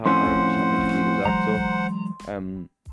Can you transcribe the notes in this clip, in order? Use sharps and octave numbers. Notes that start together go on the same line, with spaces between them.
F2 A2 C#4 C5 F#5 C6
E3 F#3 G#3 A#5